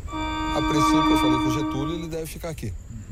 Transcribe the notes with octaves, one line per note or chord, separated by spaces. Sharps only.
D#4 D6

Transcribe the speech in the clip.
A princípio, eu falei com o Getúlio, ele deve ficar aqui.